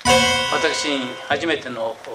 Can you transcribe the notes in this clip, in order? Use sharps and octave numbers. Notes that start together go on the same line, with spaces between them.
C5 C#5 F#5 B5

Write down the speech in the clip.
私初めての